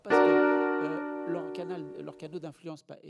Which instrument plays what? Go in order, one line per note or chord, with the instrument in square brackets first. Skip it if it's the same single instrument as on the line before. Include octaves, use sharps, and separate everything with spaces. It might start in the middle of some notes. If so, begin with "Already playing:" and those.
[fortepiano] D4 F#4 A#4